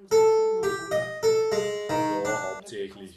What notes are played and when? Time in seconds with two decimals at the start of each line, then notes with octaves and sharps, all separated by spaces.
0.11 A4
0.63 G4
0.91 D#5
1.23 A4
1.52 G#3
1.90 D#3
2.25 D4